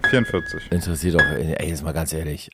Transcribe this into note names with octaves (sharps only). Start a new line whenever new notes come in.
G#6
G#6